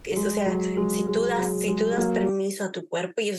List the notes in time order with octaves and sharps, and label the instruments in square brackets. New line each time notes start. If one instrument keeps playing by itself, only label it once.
[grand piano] F#3
G#3
F#3
G#3
G#3
F#3
G#3
G#3
F#3 A#3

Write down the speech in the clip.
Que, o sea, si, tú das, si tú das permiso a tu cuerpo, y eso